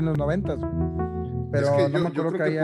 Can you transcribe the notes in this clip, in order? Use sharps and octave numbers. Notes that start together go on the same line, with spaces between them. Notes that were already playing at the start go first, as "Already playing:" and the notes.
Already playing: C#2 F#4
C#2
E2 E4
E4
E2
F#4
A3 F#4
B2
A2